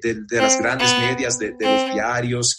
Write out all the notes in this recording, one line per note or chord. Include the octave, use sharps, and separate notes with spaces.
C4
B3
C4